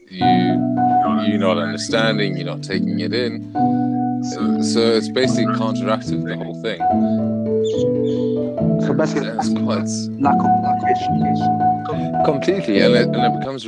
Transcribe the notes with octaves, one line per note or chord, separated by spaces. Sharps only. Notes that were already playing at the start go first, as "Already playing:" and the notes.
B2 F#3 D4 F#5
E5
F#5
F#5
A2 A3 D4 E5
D3 B3 E4
A2 F#3 B3 D4
B2 B3 D4 F#5
A2 A3 D4
B2 A3 E4 E5
E3 B3 E4
F#5
A2 A3 E4 E5
D5
A4
B2 B3 D4 B4
A4
B4
A4
D5
E3 A3 D4 E5
A2 A3 E4
A2 F#3 B3 E4 F#5
F#5
F#5
F#5
F#5
A2 E3 D4
F#5
F#5
F#5
E3 B3 E4 E5
F#5
E5
D5
D3 F#3 A3 E4 B4
E5
F#5